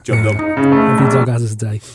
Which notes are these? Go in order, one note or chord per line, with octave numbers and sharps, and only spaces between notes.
C#7
D#4
C#3
A3
A#1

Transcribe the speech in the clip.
Job done. Every dog has his day.